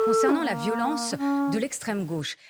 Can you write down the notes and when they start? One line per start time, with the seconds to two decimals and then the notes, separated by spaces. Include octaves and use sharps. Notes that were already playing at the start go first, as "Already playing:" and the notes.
Already playing: A4
0.29 C#4
0.39 A#3
1.11 D4
1.17 C#4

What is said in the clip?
Concernant la violence de l'extrême gauche,